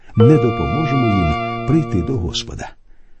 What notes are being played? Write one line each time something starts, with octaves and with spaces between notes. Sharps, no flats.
A#2 A#4 F5 D6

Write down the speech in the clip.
не допоможемо їм прийти до Господа.